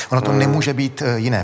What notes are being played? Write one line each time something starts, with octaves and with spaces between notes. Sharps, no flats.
G#2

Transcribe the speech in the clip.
Ono to nemůže být eh, jiné.